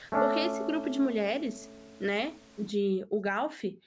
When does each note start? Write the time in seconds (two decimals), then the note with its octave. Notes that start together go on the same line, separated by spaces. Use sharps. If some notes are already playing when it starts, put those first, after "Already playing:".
0.12 A3 C#4 D4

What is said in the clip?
Porque esse grupo de mulheres, né, de o Galf,